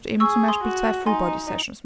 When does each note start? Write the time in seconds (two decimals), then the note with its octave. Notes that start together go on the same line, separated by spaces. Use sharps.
0.20 G#4 C#6 E6
0.48 C6 D#6
0.64 F#4
1.06 D#4 G#5 C6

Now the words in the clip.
du eben zum Beispiel zwei Full-Body-Sessions